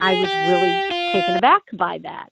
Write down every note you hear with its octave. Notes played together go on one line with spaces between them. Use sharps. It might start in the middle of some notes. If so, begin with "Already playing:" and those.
Already playing: G#4
G4
F4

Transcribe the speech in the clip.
I was really taken aback by that.